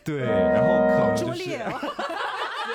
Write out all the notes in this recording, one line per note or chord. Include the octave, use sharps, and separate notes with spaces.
D2 F#3 G#3 B3 A#4 D#5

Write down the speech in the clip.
对，然后可能好拙劣。